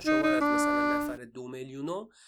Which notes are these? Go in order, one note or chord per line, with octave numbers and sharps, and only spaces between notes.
D#4
D#4
D4